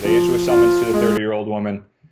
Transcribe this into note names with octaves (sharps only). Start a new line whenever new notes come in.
F3
F4
G#3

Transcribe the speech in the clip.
They issue a summons to the 30 year old woman